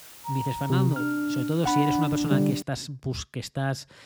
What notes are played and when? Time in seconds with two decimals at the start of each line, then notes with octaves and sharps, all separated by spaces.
0.25 A#5
0.70 C3
0.96 D4 F6
1.66 D4 F#5 B5
2.26 D3 G3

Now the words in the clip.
Y me dices, Fernando, sobre todo si eres una persona que estás, pues, que estás,